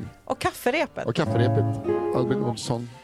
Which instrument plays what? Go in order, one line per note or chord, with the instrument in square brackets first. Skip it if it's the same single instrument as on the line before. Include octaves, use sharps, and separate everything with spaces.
[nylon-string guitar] A2 C#3
[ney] F4 [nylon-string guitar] G#4 D#5
[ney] G#3